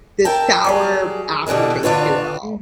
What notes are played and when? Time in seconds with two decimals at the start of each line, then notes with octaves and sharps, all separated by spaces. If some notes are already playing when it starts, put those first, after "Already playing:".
0.25 A#4 E5 G5 A5
0.64 F#3 G3 G#4
1.47 B2 D3 E3 G3 G#3
1.83 D3 D4 F4 B4 C#5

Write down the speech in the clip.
this sour aftertaste to it all.